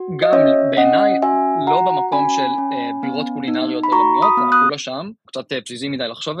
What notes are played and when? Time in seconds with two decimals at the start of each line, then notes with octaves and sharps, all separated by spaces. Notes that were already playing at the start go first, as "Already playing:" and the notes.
Already playing: F#4
0.22 D#5
0.33 C#4 C#5 E5
0.77 C#4 D#5 F#5
1.22 F#4 E5 G#5
1.67 F#4 F#5 A#5
2.12 C#4 G#5 B5
2.58 C#4
3.03 B3
3.48 D#4
3.84 B5
3.92 F#4 A#5 C#6
4.22 B5 D#6
4.37 B3
4.52 D#6 F#6